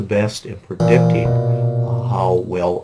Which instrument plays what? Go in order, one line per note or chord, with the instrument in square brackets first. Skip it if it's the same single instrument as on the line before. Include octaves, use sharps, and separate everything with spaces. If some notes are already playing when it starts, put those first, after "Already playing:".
[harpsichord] A#2 [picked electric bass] E3
[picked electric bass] B2